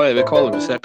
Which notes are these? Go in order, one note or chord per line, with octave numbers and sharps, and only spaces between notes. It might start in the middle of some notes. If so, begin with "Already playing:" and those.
A2 C5
E3 C5
E3 D4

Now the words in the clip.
er vi kvalifisert